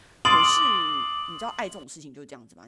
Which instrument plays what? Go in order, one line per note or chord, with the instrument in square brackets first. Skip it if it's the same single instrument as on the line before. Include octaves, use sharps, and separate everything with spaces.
[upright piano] C6 [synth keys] D6 [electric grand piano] D#6 F6 A6 [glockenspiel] F#7